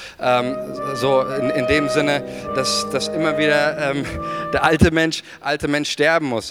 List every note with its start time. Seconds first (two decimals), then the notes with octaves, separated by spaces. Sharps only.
0.22 C#2 B2 G#3 D#5
0.77 D5
1.32 C2 B2 G3 D#5
2.43 G2 D#3 G#3 D5
2.98 D#5
3.53 D2 C3 E3
4.08 D5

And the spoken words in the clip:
ähm, so in, in, dem Sinne, dass, dass immer wieder ähm, der alte Mensch, alte Mensch sterben muss.